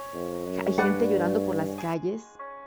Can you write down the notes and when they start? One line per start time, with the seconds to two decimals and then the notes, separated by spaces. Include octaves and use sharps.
0.14 F2
0.46 F#2
0.78 G2 B4 D5 F#5